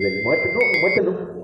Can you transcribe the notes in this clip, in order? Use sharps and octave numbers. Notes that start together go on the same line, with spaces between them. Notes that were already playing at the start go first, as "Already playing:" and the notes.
Already playing: C7
C#7
C7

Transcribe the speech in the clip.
de muerte, no, muerte no.